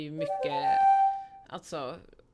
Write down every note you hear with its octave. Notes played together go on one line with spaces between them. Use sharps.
D5
G5
C5
A5
G5